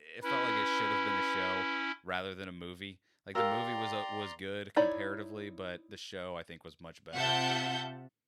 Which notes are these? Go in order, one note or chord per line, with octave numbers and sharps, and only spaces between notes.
C#4 E4 B4
G4 A#4 D5 F5 G5 A#5 C6 E6
D#4 E4 C#5 D5 B5
C3 F4 E5 F#5 A5 G6